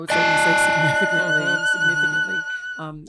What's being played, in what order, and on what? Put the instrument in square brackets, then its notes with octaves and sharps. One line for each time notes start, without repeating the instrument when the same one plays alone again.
[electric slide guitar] D5 D#5 A5 [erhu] F#6